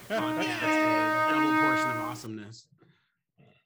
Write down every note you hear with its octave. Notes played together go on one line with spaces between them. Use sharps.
D#4
D#4